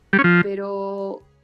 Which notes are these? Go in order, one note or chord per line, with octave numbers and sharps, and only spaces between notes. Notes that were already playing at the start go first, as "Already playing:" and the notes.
G3
C#4
F3